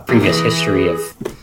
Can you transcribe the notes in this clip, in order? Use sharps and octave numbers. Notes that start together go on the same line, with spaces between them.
C3 F3 A#3
E3 G#4 A#6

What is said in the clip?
previous history of